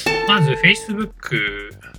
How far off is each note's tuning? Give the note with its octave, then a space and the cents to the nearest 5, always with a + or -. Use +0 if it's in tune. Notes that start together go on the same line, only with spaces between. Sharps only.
A4 +30 A5 +0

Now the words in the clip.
まず Facebook